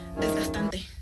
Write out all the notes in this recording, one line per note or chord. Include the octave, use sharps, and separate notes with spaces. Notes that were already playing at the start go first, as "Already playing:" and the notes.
Already playing: F3 C#4 E4
D#3 F3 G#3 C#4 E4
E3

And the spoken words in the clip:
desgastante,